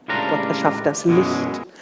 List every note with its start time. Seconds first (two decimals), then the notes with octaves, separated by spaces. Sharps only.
0.08 C#2 A2 G3 D4 F4 A#5
1.08 F#2 B2 E3 G#3